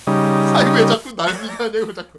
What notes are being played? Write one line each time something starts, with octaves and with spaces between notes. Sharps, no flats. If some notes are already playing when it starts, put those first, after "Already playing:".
C#3 G3 D#4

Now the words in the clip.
네. 아니 왜 자꾸 날 비하냐고 자꾸.